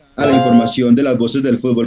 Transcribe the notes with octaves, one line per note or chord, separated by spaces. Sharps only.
G#4 A4 C5 E5 F5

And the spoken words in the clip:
a la información de las voces del fútbol.